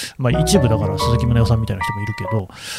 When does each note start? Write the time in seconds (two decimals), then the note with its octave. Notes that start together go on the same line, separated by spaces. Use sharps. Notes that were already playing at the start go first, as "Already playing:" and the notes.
0.30 B1 D#3 E3 F#4 D#5 F#5
0.55 F2 D#3 D4 C#5 A5
0.81 D3 A#4
0.99 D#2 G#3 A#4 D5 B5 C#6
1.81 A#5 D6 B6
2.25 C#5 B5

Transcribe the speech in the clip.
まあ、一部だから鈴木宗男さんみたいな人もいるけど